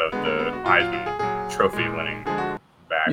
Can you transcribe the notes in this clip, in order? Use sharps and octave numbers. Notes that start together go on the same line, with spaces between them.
D3 G#3 B3
A#3
B3
F#4
A#2 F#3 F4
F4
F4
G#4
A#2 F#3 G#4
A#2 G#3
D3 F3 G#3 G#4
F#4